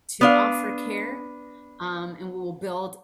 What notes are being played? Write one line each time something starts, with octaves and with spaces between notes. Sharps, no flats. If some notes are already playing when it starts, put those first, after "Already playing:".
B3 D4 F5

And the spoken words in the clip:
to offer care um, and we will build